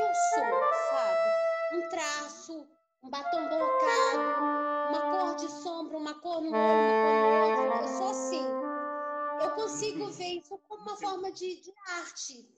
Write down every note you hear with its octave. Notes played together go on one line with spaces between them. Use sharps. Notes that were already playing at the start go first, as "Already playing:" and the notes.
Already playing: F5
A4
A#4
C5
D5
E5
F5
E5
C5
A#4
C5
A#4
D4
D4
A3
C4
A#3
C4
D4